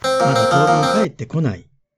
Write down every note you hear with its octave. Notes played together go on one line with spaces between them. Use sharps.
C4
A#2
C4
F3
A#2
C4